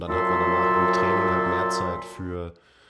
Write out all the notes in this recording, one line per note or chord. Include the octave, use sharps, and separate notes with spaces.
F#2 A#2 F#3 A4 E5 C6